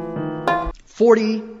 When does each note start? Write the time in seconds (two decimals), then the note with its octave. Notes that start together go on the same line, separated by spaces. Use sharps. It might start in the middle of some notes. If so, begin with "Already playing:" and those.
Already playing: E3 F3 A3
0.16 D#3
0.47 E3 F4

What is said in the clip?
40